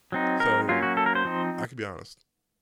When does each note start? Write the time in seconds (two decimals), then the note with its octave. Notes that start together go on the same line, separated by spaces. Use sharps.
0.12 F#3 C4 D#4
0.40 A#4
0.69 F#3 A#3 C#4 F4
0.83 F#4
0.97 A4
1.06 A#4
1.15 C5
1.25 F3 C4 D#4